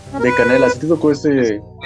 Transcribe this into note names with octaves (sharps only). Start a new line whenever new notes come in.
C#4
A#4
B4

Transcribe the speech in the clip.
de canela. ¿Sí te tocó ese,